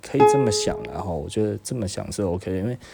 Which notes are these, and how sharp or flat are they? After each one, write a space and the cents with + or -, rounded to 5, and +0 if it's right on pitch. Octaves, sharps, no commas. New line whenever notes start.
G#4 +30